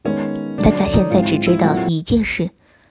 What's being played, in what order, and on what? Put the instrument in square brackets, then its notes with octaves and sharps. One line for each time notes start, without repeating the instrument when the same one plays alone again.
[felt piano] D#3 G#3 B3 [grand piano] C#4
[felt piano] D3 F#3 A3 [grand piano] D4
[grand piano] D4
D#4
[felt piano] G#2 E3 G#3 C4 [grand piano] F4
[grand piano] F4
E4
[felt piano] A#2 F#3 A3 C4 [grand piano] F#4